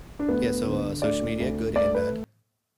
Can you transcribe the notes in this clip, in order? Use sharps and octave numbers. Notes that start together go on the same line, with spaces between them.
D4
D2 B3
D3
D2 D5
D2
A3 D5
B4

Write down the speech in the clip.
Yeah. So uh, social media, good and bad.